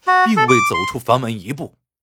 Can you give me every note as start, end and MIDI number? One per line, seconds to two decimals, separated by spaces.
0.07 0.25 66
0.37 0.44 69
0.48 0.69 86
0.74 0.90 84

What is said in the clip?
并未走出房门一步，